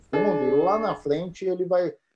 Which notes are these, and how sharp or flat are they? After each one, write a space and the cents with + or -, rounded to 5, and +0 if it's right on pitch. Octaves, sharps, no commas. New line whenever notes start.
D4 +0 G#4 +40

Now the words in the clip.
fundo, e lá na frente ele vai